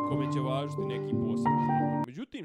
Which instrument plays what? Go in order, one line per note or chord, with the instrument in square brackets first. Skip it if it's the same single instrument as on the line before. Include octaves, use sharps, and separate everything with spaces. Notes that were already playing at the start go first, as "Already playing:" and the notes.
Already playing: [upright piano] D4 C6
D3
D4
G3
A#2
D3 A#5
G5
D4